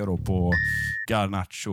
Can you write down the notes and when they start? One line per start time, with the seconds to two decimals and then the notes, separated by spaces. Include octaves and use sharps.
0.17 D1
0.52 A6 A#6